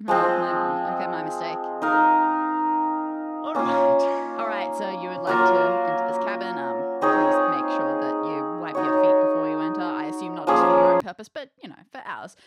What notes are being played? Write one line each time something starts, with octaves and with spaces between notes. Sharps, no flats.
F3 G#3 C4
D#4 A#4 F5
A#3 C#4 F4
F#3 A#3 F4 A#4
C4 D#4 G#4 C#5
D#4 F#4 C#5
F3 A#3 C#4 G#4